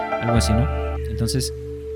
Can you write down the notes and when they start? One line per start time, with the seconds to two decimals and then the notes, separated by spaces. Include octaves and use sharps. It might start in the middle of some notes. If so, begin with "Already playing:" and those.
Already playing: A2 F3 E5 F5 G5 A5
0.12 E5 G5
0.28 D5 F5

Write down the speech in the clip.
algo así, ¿no? Entonces,